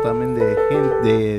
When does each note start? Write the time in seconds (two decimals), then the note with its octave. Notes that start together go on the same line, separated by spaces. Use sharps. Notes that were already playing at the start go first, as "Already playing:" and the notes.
Already playing: A4
0.40 B4
0.57 A4
0.74 G4
0.91 A4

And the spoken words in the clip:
también de gente,